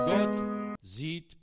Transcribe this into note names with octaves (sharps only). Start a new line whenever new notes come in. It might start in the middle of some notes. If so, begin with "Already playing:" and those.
Already playing: B3 D#5
G#3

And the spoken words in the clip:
Gott sieht